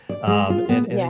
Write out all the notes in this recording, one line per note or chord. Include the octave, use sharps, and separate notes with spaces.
D5
G#3
F4
B3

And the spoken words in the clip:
Um, and, and yes.